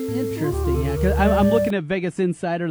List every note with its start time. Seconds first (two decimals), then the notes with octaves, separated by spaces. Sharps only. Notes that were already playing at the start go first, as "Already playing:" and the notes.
Already playing: C4 A4
0.08 A2
0.31 A2
0.36 D#4
0.44 F4
0.52 D2 G4
0.64 F4
0.74 D3 A4
0.85 A4
0.96 D2 A#4
1.19 G3 D5
1.40 A2 D5